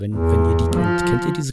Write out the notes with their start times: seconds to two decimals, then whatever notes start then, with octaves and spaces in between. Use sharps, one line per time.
0.14 E2
0.74 F3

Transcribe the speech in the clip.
wenn, wenn ihr die kennt. Kennt ihr diese